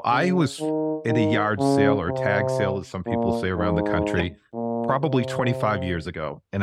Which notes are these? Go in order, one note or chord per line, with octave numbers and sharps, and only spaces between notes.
C#3
D#3
D#3
C#3
C3
A#2
G#2
A#2
C3